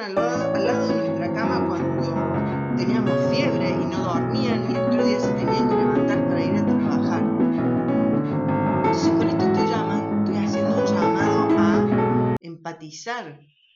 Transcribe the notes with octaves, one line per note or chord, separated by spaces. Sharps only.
E3 D5
A1
C#5
A1
B4
A2
E3 C#5
G#1
G#1
F#2
E3
F#1
F#1
F#2
C#2
C#2
B2
B2
C#3 C#5
G#1
E3
F#2
E3
B1
B1
A2
B1
B1
C#5
B2
B4
B2
C#2 B4
C#2
A4
B2
G#4
B2
E3 C#4
G#1
G#1
G#2
E3 B3
A1
B3
A1
A3
A2
E3 B3
B1
B3
B1
C#4
A2
D3
G#1
G#1
F#2
E3 A4
A1 E4
A1 E4
G#2 F#4
E3 A4
A1
A1
G#2
E3
A1
C#5
A1
B4
G#2
E3 A4
A1
G#4
A1
E4
G#2
B1 G#4
B1
A4
B2